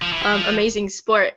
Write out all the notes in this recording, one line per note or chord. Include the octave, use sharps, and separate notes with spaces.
F3
E3
E4
F3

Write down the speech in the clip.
um, amazing sport.